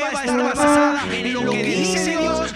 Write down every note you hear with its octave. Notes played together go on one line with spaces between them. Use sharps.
B3
D4
F#2
C#2
F#3
B1